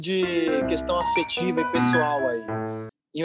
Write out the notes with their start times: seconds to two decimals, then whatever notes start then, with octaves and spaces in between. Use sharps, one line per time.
0.23 F4
0.47 C4
0.61 C2
1.01 A#5
1.16 D7
1.37 B3
1.57 B4
1.75 B2
1.93 G#6
2.18 E4
2.48 A2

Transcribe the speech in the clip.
de questão afetiva e pessoal aí. Em